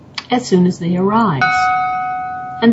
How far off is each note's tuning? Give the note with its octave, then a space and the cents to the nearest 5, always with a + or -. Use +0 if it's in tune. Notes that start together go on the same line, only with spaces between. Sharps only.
F#5 +0 D#6 +30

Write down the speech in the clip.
as soon as they arise. And